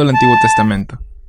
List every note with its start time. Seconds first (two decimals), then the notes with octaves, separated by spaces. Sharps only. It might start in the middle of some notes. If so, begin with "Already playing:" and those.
0.14 A5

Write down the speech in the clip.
el Antiguo Testamento.